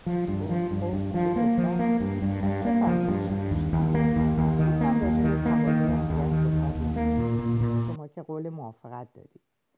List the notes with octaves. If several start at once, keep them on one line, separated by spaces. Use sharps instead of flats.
F3
G2
F3
G2
G2
F3
A#3
F3
A#3
G2
G2
G2
A#3
F3
G2
G2
D#2
D#2
A#3
D#2
D#2
D#3
A#3
D#2
D#3
A#3
D#3
D#2
D#2
D#3
D#2
D#2
A#3
A#2
A#2
A#2